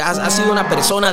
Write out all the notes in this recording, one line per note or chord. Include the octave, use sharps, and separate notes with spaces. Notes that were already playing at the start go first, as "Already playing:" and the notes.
G3 D#5
F#3 G#3 G4 D5 G#5
B2 D#3 A#3 G#5